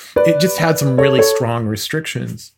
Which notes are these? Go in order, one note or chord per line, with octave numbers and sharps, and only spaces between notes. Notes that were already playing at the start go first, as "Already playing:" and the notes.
B4 D5
A4 C#5
A4 C#5